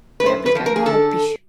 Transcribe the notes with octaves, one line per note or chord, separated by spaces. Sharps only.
B4
F#2 C5
B4
F3
A#4
G#4
D3 A4